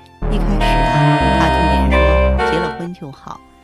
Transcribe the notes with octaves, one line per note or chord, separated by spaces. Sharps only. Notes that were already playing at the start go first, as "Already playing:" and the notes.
D#1
D#4 E4 F5
D3
C2
G3 C5 D5
A3 F#4 A#4